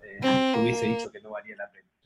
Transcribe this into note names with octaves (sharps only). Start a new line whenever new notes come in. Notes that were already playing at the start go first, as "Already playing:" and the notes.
C4
A#3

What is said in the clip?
eh, te hubiese dicho que no valía la pena.